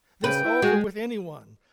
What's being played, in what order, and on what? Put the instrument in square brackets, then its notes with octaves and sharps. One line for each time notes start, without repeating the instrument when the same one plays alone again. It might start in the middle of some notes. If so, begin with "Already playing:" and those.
[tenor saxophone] C#3 [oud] B4 [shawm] G5
[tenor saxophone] E4
[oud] G#3 [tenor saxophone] F#4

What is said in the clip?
this over with anyone.